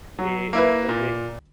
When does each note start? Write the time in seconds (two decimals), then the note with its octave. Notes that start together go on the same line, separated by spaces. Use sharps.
0.19 F#3
0.53 A#3 E4 B4
0.89 A#2